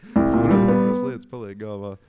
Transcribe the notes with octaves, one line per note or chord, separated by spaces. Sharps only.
C2
A#2
G3
B3